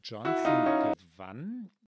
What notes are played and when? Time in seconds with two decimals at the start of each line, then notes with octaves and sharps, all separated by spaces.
0.25 E4 F#4
0.45 D#4 F4
0.66 C#4 D#4